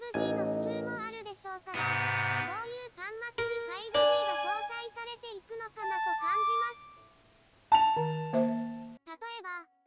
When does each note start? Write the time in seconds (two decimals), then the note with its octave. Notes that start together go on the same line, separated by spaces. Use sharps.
0.14 A1 D#4 G#5
1.75 G#2 C3 B3
3.38 A#4
3.95 D4 D5 G#5
5.82 A5
6.21 D6
7.72 A5 F7
7.97 D#3
8.33 A#3 C5 E5